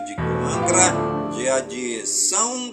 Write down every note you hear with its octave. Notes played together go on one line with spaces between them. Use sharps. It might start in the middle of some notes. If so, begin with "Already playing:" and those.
Already playing: F5
E2 B2 A3
A2 F3 B3 G4
F4
E4
D4
D2 D3 F3 A3